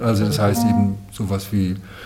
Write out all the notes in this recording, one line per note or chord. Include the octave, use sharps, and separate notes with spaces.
E3
D3
G#3
B2
A#3